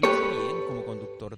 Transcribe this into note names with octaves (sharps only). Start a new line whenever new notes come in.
G4 A4 B4 C#5